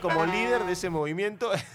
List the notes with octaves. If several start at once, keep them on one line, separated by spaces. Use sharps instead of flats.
E4
G#3
F#3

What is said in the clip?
como líder de ese movimiento,